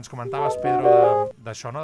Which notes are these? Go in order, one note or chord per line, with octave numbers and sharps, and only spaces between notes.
G4
A4
B4 D#5
D4 F#4
F#4 G4 A#4 D5
G#4 C5